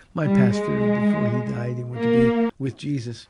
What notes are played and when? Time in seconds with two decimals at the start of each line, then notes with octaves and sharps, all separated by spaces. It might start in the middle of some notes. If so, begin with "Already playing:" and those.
0.24 G3
0.54 G#3
1.95 A#3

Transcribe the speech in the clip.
My pastor, before he died and went to be with Jesus,